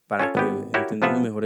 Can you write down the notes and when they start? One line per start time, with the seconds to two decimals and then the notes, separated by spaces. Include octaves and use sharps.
0.19 C#4 F4 A4 C#5
0.35 G#1 B3 G4
0.74 E4 F#4 G4 A#4 C#5
1.02 C3 F3 B3 F4 E5 F#5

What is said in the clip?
para que entendamos mejor